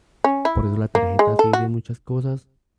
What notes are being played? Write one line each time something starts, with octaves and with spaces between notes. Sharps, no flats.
C#4
E4
A#3
G#3
A4
F#4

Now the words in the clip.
Por eso la tarjeta sí dice muchas cosas,